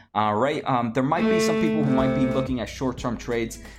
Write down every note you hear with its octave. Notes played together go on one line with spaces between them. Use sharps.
A3
C3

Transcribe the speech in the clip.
All right. Um, there might be some people who might be looking at short-term trades.